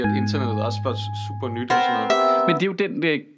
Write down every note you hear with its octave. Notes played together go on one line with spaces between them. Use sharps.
G#2 G#5
B3 C4 A#4 A#6
G4 E5